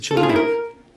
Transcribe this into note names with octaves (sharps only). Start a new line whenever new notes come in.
A4
F4
G#4
E4
A#4